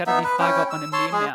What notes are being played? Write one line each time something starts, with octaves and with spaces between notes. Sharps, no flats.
B3 D#4 E5
B4
C#4 E4 G5
E6
C#5 A5 C6 E6
G#3 G#4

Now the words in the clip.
hatte die Frage, ob man im Leben eher